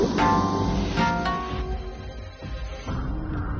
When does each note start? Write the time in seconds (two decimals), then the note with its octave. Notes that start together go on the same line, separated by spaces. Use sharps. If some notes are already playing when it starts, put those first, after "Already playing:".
0.18 G2 F3 B3 D4 C5
0.97 F3 A#3 A#4
1.25 F#4